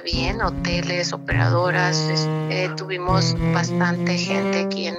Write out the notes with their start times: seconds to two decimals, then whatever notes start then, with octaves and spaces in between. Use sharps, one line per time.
0.13 C3 A#3
0.27 G#3
0.43 C#3 F#3
0.57 F3
0.72 E3
1.31 A#2 C#3
1.61 D#3
3.08 B2 E3
3.38 B2 E3
3.68 F3
3.97 F3
4.27 G3